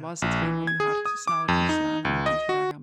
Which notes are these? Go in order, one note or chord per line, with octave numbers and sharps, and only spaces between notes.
A#1
E3
G#6
G#4
D#6
D6
F2
D#4
C#2
D#5
F#4